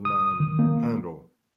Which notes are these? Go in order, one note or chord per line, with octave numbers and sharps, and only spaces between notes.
D#6
D#3
A#3